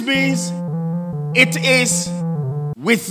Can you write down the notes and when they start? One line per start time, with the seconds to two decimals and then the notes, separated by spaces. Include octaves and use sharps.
0.15 F3
0.24 E3
0.33 F3
0.68 D3
0.73 E3
0.93 F3
1.13 D3
1.32 E3
1.91 F3
2.06 F3
2.21 E3
2.35 D3
2.43 C3
2.52 D3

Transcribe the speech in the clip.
means it is with